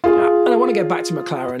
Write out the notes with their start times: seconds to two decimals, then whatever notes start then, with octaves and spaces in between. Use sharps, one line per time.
0.04 F4 G#4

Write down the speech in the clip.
Uh, and I want to get back to McLaren.